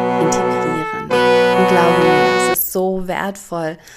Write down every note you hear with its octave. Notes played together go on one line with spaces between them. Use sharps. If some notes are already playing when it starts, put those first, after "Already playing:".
Already playing: B2 F#3 B3
A4
B2 F#3 B3 B4
F#4
F#4